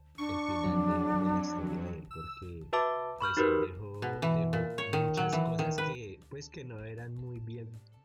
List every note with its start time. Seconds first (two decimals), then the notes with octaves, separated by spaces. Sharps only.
0.18 D4 C#6
0.64 F2 F#3
2.11 E6
2.73 F#4 B4 E5 A5 D6
3.21 B5 C#6 F6 G6
3.37 D#4 F#4 G4 A#4 B4
4.02 B2
4.22 E3
4.53 A#2
4.78 C#5
4.93 D#3
5.17 F#3
5.33 E3
5.59 D#3
5.78 B4